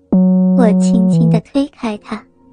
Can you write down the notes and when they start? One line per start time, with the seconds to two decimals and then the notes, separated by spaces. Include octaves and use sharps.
0.13 F#3
1.13 E3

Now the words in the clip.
我轻轻的推开他，